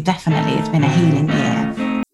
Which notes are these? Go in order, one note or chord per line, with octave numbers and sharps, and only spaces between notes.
D#3 A3 D#4 A4
A#2 F#3 C4
A3 C#4 F4 A#4 D#5
A3 C4 D#4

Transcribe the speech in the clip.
Definitely. It's been a healing year.